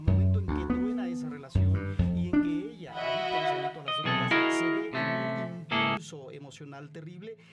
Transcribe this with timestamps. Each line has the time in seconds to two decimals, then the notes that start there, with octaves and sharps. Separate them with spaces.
0.07 F#2
0.48 D2
0.70 B3
1.55 F#2
1.74 G2
1.99 F2
2.33 D4
2.93 E4 F#4 D#5 E5 F#5 B5
3.88 D#5
4.04 B1 C3 G#4 A4
4.31 E4 F#4 G#4 A#4 D#5 F5
4.93 C3 A3 C#4
5.71 C#2 G#2 A#3 E4 G#4 A4